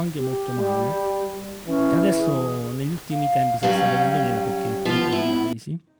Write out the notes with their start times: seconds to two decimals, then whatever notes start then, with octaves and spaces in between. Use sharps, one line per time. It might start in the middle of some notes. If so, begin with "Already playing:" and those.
0.17 G4
0.58 G3
1.67 E3 C#4
2.16 G#4
3.11 F5
3.63 F#3 G3 C#4
4.85 F3 B3 F4
5.12 E4